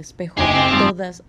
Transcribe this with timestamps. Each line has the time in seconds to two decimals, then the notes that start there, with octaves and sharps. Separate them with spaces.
0.38 F#1 G4 G#4 D#5 G#5 D7
0.54 C4 G#5 A6
0.71 G#2 F3 G3